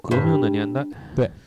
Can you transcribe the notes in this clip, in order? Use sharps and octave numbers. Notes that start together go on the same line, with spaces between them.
G2